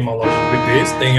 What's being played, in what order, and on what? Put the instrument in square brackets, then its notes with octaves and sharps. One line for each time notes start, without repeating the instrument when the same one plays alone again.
[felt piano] E2 A#2 D#3 [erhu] D#4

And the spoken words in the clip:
uma loja de bebês, tem